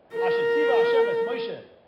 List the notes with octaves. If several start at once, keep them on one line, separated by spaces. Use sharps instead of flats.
A#4